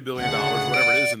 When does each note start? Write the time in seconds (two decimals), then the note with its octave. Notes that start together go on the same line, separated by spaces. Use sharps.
0.18 D2 C#3 F#5
0.74 D5 D7